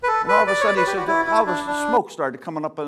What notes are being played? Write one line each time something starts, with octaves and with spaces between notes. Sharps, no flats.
B4
A4
B4
D5
C#5
D5
B4
G4
F#4
E4
E4
D4
D4